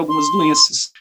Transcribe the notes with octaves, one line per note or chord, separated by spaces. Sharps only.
C6